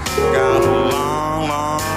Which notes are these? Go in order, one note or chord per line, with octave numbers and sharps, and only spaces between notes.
G#4
A#4 C#5
G4
F4
G4